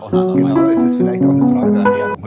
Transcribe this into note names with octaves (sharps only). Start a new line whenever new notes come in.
F#3
C#3
E4
B3
F#3
C#3
B3
G#3
B4